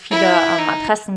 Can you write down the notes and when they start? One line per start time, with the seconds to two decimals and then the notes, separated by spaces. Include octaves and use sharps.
0.11 E4
0.58 D#4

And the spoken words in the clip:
viele ähm, Adressen